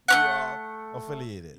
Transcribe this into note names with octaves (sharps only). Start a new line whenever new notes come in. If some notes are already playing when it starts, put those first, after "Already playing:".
A3 C#4 F#5